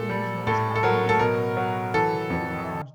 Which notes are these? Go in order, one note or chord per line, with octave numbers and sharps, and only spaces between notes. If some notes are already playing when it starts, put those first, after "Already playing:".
Already playing: A#2 A4
G3
A2 A4
A4
F#3 A#4
A4
B2 A#4
F#3
E3 A4
F2